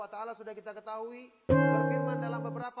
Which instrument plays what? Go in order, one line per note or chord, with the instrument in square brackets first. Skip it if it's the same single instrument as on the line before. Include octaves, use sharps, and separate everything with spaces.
[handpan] D#3 C#4 C5 C#5